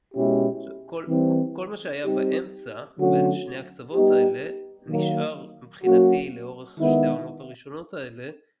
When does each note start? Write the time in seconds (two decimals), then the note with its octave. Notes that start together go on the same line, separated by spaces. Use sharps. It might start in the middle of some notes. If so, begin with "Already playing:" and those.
0.15 B2 G#3 C#4 E4 G4
1.09 E3 G3 C4
2.05 G3 C4 D#4 G4
2.99 D3 F#3 A3 C#4 F#4
3.94 G3 B3 D#4 G4
4.89 D#3 F#3 A#3
5.84 F#3 A#3 C#4 F#4
6.79 D#3 G#3 B3 E4